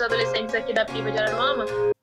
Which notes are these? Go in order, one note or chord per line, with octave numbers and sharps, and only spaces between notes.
C3 F#3 A#3 G#4 C5
C#4
C3 F#3 A#3 C#4
G#4 C5
A#2 F3 G#3